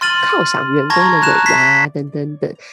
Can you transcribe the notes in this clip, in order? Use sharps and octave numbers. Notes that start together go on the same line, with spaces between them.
C6 F6 A6 D#7 F#7
A5 A#5 C#6 G#6 A#6
A#5 F#6 E7
B6 C7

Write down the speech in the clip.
犒赏员工的尾牙等等等。